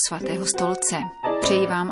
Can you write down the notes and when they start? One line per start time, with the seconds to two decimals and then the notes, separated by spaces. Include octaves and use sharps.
0.20 G3 C4
0.54 F#4 C5 F#5
1.02 A#5
1.23 E4 G#4 D5 D#5 A5 A#5
1.42 A1 C5 D5 D#5 B5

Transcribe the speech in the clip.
svatého stolce. Přeji vám,